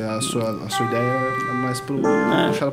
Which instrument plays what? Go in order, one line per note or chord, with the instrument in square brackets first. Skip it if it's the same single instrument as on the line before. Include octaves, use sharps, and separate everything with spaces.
[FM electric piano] D#6
[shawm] G4 [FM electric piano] G5 B6
[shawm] F4 [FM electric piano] A4 D5 G5